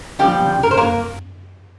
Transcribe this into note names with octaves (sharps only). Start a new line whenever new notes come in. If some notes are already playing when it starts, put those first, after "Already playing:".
A#2 F3 G3 G4
A#4
C5
A#3 A#4